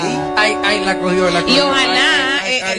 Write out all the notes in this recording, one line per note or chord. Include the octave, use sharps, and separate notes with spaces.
D4 F#4 C#5 F#5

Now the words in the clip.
Ay, ay, la cogió, la cogió. Y ojalá, Ay, ay, ay,